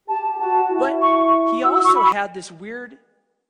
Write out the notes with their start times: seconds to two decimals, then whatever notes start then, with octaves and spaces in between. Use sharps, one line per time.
0.08 G4 A5
0.39 F#4 A5
0.71 E4
1.02 C#6
1.64 F#4 E6
1.75 E6
1.85 C#6
1.95 B5